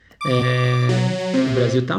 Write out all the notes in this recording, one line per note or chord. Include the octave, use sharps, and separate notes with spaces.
D6
F#3
C3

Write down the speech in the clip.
é, o Brasil tá